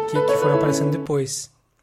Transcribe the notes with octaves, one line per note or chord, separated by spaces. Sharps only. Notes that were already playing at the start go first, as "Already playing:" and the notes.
Already playing: A4
B4
C#5
B4
E4
C#4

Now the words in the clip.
que, que foram aparecendo depois.